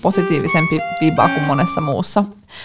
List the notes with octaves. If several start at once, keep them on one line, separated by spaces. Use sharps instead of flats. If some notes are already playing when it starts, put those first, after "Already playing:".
G4
C#6
F5
C#4 G5
D6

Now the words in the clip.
positiivisempi viba kuin monessa muussa.